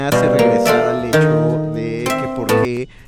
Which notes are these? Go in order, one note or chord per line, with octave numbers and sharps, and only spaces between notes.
B2 G3 F4
A#3
F4 A4 D5 E5
D#3 D#4
C4 E5
A2 B3 A5